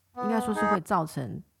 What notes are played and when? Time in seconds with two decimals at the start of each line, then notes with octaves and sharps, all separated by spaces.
0.16 B3
0.55 D#4 G#4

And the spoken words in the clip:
应该说是会造成